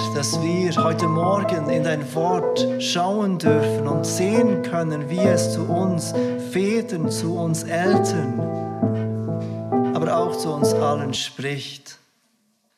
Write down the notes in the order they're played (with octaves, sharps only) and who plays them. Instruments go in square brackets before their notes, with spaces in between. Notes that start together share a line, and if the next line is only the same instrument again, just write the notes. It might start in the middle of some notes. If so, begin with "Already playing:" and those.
Already playing: [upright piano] A2 C6
E3
A2 D#6
C6
E3 C6
E5
B2 C5
G4
A4
B4
B2 C5
A2 A4
E3
B2 B4
D#5
A2 C5
E3
B2 B4
A2 A4
E3
F#4
A2 G4
E3
A2
E3
B2 G4
A4
A2 A4
B4
A4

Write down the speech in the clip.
dass wir heute Morgen in dein Wort schauen dürfen und sehen können, wie es zu uns Vätern, zu uns Eltern, aber auch zu uns allen spricht.